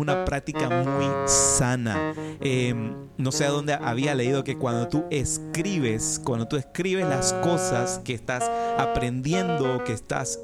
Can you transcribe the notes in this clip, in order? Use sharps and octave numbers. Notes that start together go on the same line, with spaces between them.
F#3
D#3
F3
C#3
D#3
D#3
C#3
D#3
D#3
D#3
F3
D#3
F3
F3
D#3
F#3
A#3
A#3
A#3
B3
B3